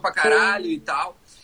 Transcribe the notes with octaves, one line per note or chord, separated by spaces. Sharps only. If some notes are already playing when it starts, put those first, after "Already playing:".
A3